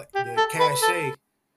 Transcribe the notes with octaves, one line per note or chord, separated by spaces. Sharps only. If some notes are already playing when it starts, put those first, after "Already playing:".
G4
A4
B4
A4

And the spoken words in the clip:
the cachet